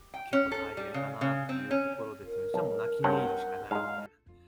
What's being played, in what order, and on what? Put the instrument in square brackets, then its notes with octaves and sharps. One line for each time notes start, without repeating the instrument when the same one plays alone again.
[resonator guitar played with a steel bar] G5
C#4
A4
G3
C#3
C#3
C4
C#4
[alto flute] A#4
[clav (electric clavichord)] B1
[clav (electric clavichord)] G2 C4 C#4 [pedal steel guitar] F#5 G5
[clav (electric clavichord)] G#2 G#3 [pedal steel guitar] F5